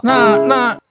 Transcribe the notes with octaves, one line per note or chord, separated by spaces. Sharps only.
C#3 G#3 D4 E4
E4